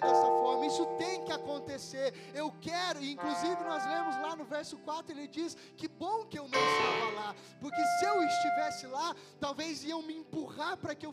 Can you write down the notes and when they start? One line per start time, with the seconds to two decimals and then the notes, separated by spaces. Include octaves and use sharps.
0.02 F4 A#4 D#5 G5 A5
3.18 F3
3.65 G4
6.54 D3 E4 F#4 C5
6.80 A4 D#5 G#5
7.72 F5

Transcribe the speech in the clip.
dessa forma, isso tem que acontecer. Eu quero, inclusive nós lemos lá no verso 4: ele diz: Que bom que eu não estava lá, porque se eu estivesse lá, talvez iam me empurrar para que eu